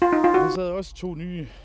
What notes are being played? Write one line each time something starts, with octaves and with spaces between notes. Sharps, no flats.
F4
D#4
F4
F#4